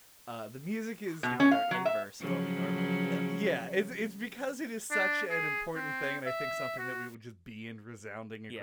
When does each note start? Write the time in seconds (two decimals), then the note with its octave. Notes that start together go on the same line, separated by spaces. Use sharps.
1.23 B2
1.40 C#4
1.51 F5
1.71 F#3
1.85 E5
2.20 C#3 F3 F#3
4.91 D4
5.30 G#4
5.75 C4
6.26 E5
6.79 F#4